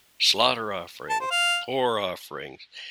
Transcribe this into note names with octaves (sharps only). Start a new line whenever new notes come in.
A5
C5
F5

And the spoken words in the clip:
slaughter offering, pour offerings,